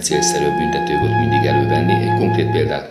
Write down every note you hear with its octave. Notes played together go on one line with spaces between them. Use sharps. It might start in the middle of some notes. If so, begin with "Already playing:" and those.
F3 G#5
A2